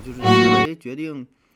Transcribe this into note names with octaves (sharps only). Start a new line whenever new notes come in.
A2 F#3 A#3 F#4